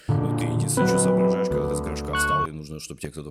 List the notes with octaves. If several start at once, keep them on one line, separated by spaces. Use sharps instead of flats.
A#2 D3
F#3 C4 B4
D2
C#6 F#6